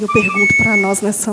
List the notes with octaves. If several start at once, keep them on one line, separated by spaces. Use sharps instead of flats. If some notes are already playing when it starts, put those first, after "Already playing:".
D6
D#7
E7
D6
C#7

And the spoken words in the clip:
eu pergunto para nós nessa